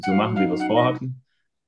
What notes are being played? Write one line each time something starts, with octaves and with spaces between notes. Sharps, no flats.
F#5
F#3 F5
D#4 F5
D#4 F#5
D#5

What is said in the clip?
zu machen, wie wir es vorhatten.